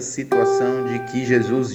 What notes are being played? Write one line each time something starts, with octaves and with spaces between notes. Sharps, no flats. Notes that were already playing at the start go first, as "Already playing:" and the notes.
G4